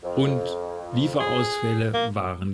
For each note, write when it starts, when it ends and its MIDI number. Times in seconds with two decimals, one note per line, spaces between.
0.03 1.58 41
1.20 1.78 68
1.94 2.06 58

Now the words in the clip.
Und Lieferausfälle waren